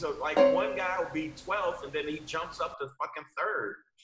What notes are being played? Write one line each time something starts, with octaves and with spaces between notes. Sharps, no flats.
C4 C#5 A#5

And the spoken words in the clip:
So like one guy will be 12th and then he jumps up to fucking third.